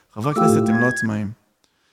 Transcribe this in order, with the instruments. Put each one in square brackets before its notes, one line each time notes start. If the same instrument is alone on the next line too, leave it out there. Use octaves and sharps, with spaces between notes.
[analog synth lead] D6
[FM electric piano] A3 F4 G4 [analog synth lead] E6
[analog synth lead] A2
G#6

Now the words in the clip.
חברי הכנסת הם לא עצמאים.